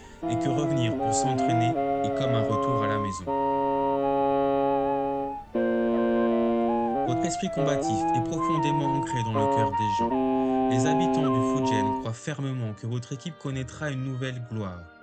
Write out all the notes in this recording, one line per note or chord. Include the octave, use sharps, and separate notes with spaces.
E3 F5
F5
E5
C3
C#3 G5
C3
F5
E3
C#3 F5
E5
C6
C#3 A#5
G#5
A#2 C5
E5
C5
E5
F5
G#5
G5
C#3
E3 F5
F5
E5
C#3
E3 G5
G#5
C6
A#5
A#5
A#5
C#3 A#5 C6
A#5
A#2
C3 G#5 A#5
G5
G#5
E6
C6
A#5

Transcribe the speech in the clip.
et que revenir pour s'entraîner est comme un retour à la maison. Votre esprit combatif est profondément ancré dans le cœur des gens. Les habitants du Fujian croient fermement que votre équipe connaîtra une nouvelle gloire.